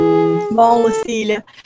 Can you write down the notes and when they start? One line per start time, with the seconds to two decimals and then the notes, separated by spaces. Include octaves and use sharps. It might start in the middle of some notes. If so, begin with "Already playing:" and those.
Already playing: E3 G#4
0.65 A4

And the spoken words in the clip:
Bom, Lucília,